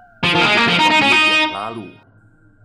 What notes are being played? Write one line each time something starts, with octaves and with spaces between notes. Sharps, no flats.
F3
F3
A#3
G#3
A#3
F3
D#4
D#4
C#4
D#4